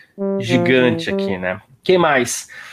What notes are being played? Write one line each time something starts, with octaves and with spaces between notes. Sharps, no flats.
G3
F3
E3
G3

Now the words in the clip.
gigante aqui, né? Quem mais?